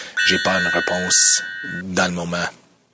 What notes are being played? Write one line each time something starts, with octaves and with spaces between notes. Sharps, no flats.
F#6 G6 A6 A#6 E7 F#7